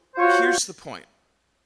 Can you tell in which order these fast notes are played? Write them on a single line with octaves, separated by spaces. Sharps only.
C5 F4 C#5 F#4